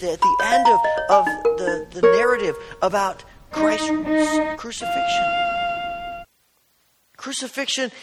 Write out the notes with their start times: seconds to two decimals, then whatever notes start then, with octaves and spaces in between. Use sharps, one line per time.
0.22 B5
0.40 C#5
0.52 F5
0.65 A#5
0.84 D#5
0.98 C#5
1.12 G#5
1.26 D#4
1.45 A#4
1.67 D#4
2.03 A#4 C#5
3.56 D#4
4.05 D#4
4.82 F5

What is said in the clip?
the, at the end of, of the, the narrative about Christ's crucifixion. Crucifixion